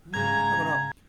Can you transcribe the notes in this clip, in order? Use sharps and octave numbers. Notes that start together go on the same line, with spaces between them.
G#2 C#3 A#5 G#6